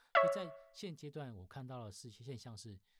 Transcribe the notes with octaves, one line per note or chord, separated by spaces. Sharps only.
C#5 E5